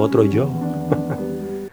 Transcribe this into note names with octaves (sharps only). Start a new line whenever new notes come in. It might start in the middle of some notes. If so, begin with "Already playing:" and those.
Already playing: C#4
G3
E2
E2
D4
E2
D4
E2
G3 B3
G3